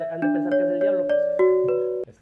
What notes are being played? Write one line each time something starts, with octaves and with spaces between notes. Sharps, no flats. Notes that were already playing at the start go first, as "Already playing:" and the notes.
Already playing: E5
D4
C#5
C#5
D5
F#4
B4